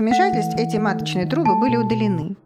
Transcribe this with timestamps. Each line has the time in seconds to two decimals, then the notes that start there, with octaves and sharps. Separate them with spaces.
0.11 A3 F#5
0.33 E3
0.55 E3
0.78 A3
1.00 D#3
1.23 D#3
1.45 A3 A5
1.68 B2
1.91 B2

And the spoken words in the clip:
вмешательств эти маточные трубы были удалены.